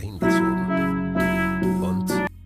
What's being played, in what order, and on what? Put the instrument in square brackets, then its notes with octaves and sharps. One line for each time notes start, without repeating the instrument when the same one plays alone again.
[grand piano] F#3 [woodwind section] E4
[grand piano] C#3 [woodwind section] E4
[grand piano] F#3 [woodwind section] E4
[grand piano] F#3
[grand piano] F#3 [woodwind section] D4